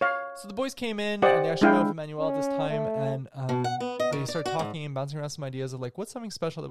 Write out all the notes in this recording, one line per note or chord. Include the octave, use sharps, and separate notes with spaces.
C#5 F5
G4 C5 D5 D#5 F#5
G#3 D4 E4 F5 G5
C#4
A3
B2
F#5
B3
D#5
D#3
D5
F#4
G#2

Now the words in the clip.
So the boys came in and they actually met with Emmanuel at this time, and um, they started talking and bouncing around some ideas of like what's something special that